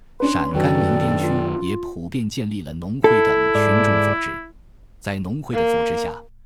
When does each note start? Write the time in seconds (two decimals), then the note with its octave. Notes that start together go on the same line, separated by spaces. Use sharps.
0.20 C#4 D4 B4 C6
0.54 F#2 D#3 F#4 A4 D5 G5
1.22 F4
3.04 E4 A4
3.55 G#2 D5
5.53 A#3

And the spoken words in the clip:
陕甘宁边区也普遍建立了农会等群众组织。在农会的组织下，